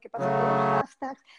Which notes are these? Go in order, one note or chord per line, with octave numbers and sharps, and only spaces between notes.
C#3 F#3 A3